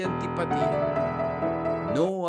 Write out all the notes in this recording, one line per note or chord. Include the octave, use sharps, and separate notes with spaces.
E1
D2 F#5
E5
D5
E5
E1 E5
E5
E3 E5
E5
D5